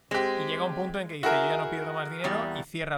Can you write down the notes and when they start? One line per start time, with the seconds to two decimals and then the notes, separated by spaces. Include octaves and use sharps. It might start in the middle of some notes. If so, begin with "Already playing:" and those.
0.11 G#3 C4 G4
1.23 E4 F#4 G#4 A#4
2.24 E2 G3